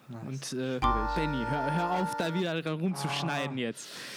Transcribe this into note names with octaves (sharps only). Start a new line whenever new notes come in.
G1 D4 A#4 G5 A5 C6 D6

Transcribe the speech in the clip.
Na, Und ist äh, schwierig. Benny, hör, hör auf, da wieder dran rumzuschneiden jetzt.